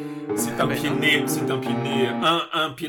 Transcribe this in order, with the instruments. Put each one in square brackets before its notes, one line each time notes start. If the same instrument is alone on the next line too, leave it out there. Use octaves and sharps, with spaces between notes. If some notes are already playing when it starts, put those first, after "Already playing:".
Already playing: [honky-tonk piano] D3 D#3
G#2
A#2
D3
C3
D3
C3
D#3
C3
A#2
A#2